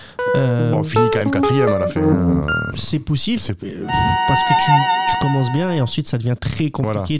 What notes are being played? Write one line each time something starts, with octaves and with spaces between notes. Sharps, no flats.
B4
D#3
A4
C#4
G#4
D5
D#3
F2
F6
F#5 A#5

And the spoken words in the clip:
Euh, on finit quand même quatrième à la fin. Hein. C'est poussif parce que tu, tu, commences bien et ensuite ça devient très compliqué voilà.